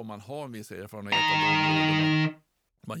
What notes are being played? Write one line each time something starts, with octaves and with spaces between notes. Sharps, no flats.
D#3 A#5